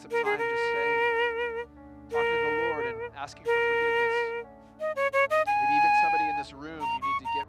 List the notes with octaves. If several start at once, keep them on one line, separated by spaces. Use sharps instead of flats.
A#4
G#4
A#4
A#4
A#4
D#5
C#5
C#5
D#5
G#5
A#5
C#6
A#5